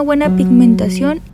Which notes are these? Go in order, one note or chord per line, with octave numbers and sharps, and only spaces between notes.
F#3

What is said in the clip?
buena pigmentación